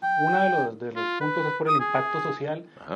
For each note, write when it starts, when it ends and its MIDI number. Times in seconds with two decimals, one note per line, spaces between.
0.03 0.64 79
0.96 1.19 65
1.21 1.58 71
1.68 1.77 87
1.80 2.38 68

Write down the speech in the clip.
uno de los, de los puntos es por el impacto social, Ajá.